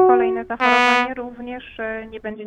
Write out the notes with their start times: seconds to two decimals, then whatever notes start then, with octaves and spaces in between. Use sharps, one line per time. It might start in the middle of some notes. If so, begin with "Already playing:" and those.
Already playing: F#4
0.61 B3